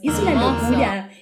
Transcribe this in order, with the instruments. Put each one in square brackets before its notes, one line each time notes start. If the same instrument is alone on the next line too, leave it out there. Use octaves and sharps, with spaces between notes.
[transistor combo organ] E2 D3 E6 [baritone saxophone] A#3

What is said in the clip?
Y es una locura.